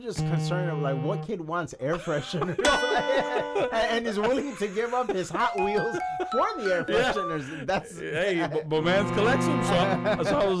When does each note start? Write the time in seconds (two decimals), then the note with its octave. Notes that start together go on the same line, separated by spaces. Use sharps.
0.18 D#3
2.65 D4 B4
5.40 F5
5.58 G#5
5.78 G6
6.00 F#5
6.32 E6
6.66 F#6
6.88 C#5
7.16 D6
8.80 B2 F3 B3